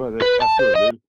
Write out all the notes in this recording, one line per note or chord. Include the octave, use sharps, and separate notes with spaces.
B4
A5
C5
D#5